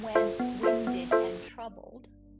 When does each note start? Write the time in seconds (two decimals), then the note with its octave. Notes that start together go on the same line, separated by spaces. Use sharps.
0.15 F4 A4 C5 E5
0.40 B3
0.63 F4 A4 C5 E5
0.87 B3
1.11 F4 A4 C5 E5